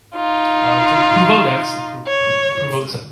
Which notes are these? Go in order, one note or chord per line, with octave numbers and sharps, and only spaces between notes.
D#4 F4
C#5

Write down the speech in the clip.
uh, ten průvodec, prů, prů, průvodce,